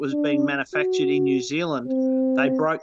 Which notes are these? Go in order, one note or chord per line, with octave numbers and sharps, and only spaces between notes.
D4
F#4
C4